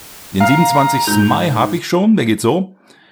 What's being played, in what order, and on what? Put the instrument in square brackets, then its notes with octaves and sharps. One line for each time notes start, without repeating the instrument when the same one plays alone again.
[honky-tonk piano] F5 [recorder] A#5
[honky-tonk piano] G#2 G6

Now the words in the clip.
Den 27. Mai habe ich schon, der geht so.